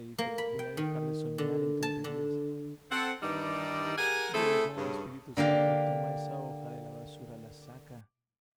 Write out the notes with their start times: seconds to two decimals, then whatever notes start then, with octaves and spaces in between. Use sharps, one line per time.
0.18 A#3
0.38 B5
0.59 G5
0.77 D#3
1.38 D3
1.83 A5
2.04 D3
2.91 C4 A4 F#5
3.23 G2 D#3 E3 G3 D#4 D5
3.98 G4 G#4 A#4 F#5 G#5
4.33 A3 C4 E4 G#4 A4
4.77 G2 C#3
5.37 D3 A#3 G4 F5